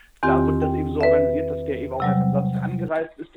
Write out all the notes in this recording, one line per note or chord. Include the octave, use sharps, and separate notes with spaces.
E2 D#3 C4 F4 G4
G5
B4 E5
C3 F#3 G3